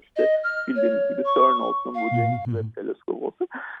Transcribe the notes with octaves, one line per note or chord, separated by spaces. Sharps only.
D#5
F6
C#5
C#6
F5